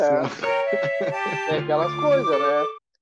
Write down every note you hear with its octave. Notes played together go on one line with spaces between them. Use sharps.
A#4 C#5 G5
E5
G4 A5
D2 F4
D6
A4